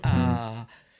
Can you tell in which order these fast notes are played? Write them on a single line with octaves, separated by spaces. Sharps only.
B2 F#2 F3 B3